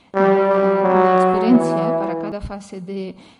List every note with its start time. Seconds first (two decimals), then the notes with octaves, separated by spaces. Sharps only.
0.14 G3
0.49 G3
0.83 F#3
1.51 E3